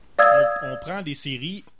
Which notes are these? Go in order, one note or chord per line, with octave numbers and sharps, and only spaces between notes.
D5 F5 D#6 E6 G#6